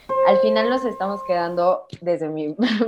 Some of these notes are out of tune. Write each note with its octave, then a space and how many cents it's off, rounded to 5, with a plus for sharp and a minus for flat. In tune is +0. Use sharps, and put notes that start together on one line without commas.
C5 +25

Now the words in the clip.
al final nos estamos quedando, desde mi